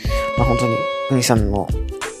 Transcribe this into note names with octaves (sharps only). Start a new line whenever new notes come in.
C#5
C#5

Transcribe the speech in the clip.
まあ本当に、グミさんの、